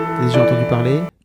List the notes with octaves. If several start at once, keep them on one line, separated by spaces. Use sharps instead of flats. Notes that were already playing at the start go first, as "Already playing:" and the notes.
Already playing: E3 A4
E3 D5